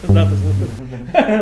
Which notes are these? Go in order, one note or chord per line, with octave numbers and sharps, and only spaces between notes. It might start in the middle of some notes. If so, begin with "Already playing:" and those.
G2
F#2
G2